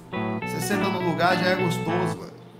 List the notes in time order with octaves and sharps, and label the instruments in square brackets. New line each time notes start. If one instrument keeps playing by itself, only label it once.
[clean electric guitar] A2 F#3 B4
B1 A4
F#4
A2 F#3 D4
E4
B1 E4
A2 F#3 D4
B1 A4
A2 E3 A3